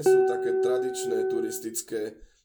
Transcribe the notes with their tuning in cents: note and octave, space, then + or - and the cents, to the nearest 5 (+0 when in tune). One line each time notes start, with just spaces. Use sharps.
F#4 +40